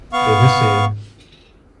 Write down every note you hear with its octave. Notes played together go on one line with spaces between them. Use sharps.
B3 F5 C#6